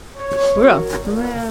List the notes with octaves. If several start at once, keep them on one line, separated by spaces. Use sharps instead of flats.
C#5
F#4 A#4
A#2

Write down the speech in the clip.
Jodå, de är...